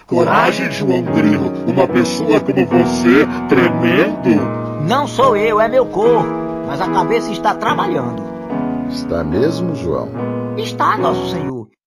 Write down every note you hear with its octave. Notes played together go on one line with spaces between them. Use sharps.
C#3 E3 G#3 C#4
F#2 D#3 F#3 C#4 G#4
F#2 E3 B3 E4
E2 B2 F#3 A#3
F#2 E3 B3 D#4
A#2 G#3 D#4
D#3 G#3 D#4 G#4
E3 A#3 E4 G#4
E3 B3 E4 G#4
F#2 E3 A#3
E2 C#3 G#3 B3
A#2 G#3 C#4
A#2 G#3 B3
E2 B2 F#3 C#4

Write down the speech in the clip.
Coragem, João Grilo, uma pessoa como você, tremendo. Não sou eu, é meu corpo, mas a cabeça está trabalhando. Está mesmo, João? Está, nosso senhor.